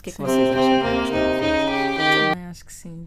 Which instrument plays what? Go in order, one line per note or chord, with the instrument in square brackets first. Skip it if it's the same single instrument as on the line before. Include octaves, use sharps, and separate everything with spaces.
[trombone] C3 [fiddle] C4
[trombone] C3 [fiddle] C4
[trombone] C3 [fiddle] A#3
[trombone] C3 [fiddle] D#4
[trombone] C#3 [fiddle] D#4
[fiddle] G4
[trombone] D#3 [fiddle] G4